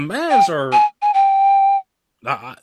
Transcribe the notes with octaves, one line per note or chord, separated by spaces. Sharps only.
G5
G#5
G#5
G5